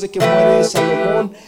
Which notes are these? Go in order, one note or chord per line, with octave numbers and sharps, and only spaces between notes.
E3 A3 G4 B4
E3 A3 G4 B4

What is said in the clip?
de que muere Salomón,